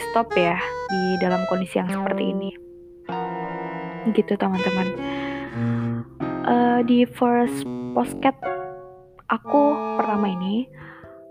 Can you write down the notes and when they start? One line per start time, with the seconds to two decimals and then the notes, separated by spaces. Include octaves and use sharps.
0.01 A#4
0.31 G#4
0.59 B4
0.89 G5
1.30 E5
1.89 G3
3.09 E3 F3 C#4 A#4 F#5 A#5
4.55 B4
4.98 C#4
5.51 A#2
6.20 C3 F3 D#4
7.46 C#3
7.65 B2
8.03 F#1
8.43 F#4 C#5 F5 F#5
9.45 A3 G#5 A#5 D6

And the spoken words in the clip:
stop ya di dalam kondisi yang seperti ini. Gitu teman-teman. Uh, di first postcat aku pertama ini